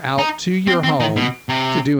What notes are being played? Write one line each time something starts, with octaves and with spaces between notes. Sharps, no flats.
D#4
C4
C4
D#3
B2
C3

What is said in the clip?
out to your home to do